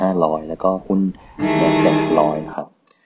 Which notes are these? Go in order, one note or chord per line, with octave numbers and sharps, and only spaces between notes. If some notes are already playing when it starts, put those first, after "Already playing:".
D#3 E3 G3 A3 G#4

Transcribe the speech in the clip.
500 แล้วก็หุ้น NASDAQ 100 นะครับ